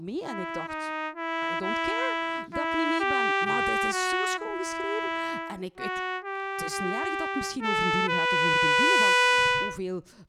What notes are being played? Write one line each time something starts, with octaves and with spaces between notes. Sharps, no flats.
E4
D#4
E4
E4
E4
G4
G4
F#4
E4
F#4
G4
G4
A4
B4